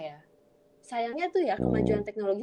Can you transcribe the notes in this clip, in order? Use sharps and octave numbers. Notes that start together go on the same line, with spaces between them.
B1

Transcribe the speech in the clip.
ya sayangnya tuh ya kemajuan teknologi